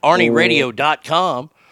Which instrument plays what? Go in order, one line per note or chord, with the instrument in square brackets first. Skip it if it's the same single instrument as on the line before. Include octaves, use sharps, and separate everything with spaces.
[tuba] A#2 [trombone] A#3